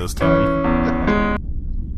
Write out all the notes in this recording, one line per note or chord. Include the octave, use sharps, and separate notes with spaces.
E3 C#4
E2
G#3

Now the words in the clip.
this time.